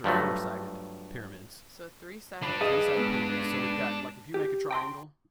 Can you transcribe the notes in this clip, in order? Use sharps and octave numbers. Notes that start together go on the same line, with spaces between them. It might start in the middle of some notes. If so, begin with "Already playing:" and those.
G2 F3 F#3 A3
D4 B4
G#4 D#5 F5
G#2 B3
G4
G5 A#5 C6